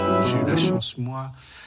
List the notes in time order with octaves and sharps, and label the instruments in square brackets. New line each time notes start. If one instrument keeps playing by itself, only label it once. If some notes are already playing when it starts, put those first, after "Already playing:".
Already playing: [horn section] G3 C#4 E4 B4 E5
[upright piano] F#3
B2
C#3
D3
E3
F#3